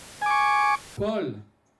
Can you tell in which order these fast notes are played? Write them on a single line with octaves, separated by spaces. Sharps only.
G#5 D6 C#6